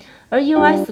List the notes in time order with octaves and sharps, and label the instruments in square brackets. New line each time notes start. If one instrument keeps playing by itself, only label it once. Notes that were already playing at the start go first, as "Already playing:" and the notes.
[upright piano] G3 D4 F4 G5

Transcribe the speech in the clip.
而 U.S.